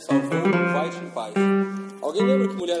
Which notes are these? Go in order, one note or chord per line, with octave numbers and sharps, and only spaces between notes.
C#3
E3
G3
F3
G3
G3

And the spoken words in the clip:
salvou, vai-te em paz. Alguém lembra que mulher